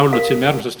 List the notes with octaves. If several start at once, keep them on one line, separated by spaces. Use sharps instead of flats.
A#4 F5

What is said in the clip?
olnud siin meie armsast